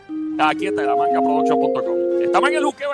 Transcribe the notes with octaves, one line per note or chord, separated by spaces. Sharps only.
D#4
D#4
G#4
F5
C4
A#4
C5
F4
F4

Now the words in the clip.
Aquí está, la mangaproduction.com. Estamos en el juqueo